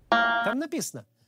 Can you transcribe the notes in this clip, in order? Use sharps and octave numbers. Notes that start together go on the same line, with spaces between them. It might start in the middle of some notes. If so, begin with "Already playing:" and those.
A#3